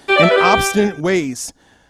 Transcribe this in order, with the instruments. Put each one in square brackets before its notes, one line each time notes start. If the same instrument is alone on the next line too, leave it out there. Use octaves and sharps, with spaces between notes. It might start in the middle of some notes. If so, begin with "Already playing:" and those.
[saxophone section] G4
D5
E5
B4
G4